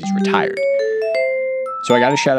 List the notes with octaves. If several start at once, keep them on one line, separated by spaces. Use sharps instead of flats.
G3
G4
C#5
A4
E5
C5
E6
A5
A#5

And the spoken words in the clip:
he's retired. So I got to shout